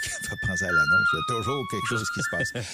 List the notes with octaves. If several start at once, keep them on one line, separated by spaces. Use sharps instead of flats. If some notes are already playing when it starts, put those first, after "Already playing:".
Already playing: A6
F6
D#6
C#6
F6
D#6
F6
A6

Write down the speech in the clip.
qui fait penser à l'annonce. Il y a toujours quelque chose qui se passe.